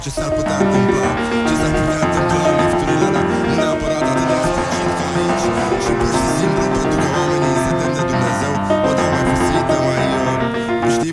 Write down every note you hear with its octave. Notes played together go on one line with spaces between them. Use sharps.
D#4
D#4
G2
G3
G3
G3
D#2
A#3
A#3
D#3
D#3
D#3
D#4
F2
F3
F3
D#4
F2
F2
D#3
G3
F2
A#3
A#3
D#4
D#4
D#4
C3
C3
D#4
F3
F2
F2
F2
F2
F3
C2
A#2
C2
G3
A#2
A#2
C3
D#3
G3
C3
C3
D#3
F2
F3
F3
C3
C3
F3
C4
F3
G2
G2
G2
G2
D#4
C4
F2
C4
F2
F2
C3
D#4
D#4
C2
C3
C3
A#3
A#3
F4
A#2